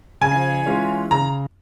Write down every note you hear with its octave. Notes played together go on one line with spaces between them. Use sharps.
C#3 G#5
G#3 C#4 F4
C#3 A#5